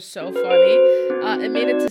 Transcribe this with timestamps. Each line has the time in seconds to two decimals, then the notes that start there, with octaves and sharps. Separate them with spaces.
0.21 C#4 F#4 A4
0.36 B4
0.51 C5
0.65 C#4 F#4 A4
1.10 C4 D#4 F#4
1.55 C4 D#4 F#4 D5